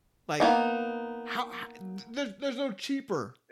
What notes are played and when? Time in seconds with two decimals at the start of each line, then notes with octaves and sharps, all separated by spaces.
0.40 A#3 B3 D#4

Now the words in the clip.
Like, How, how there's there's no cheaper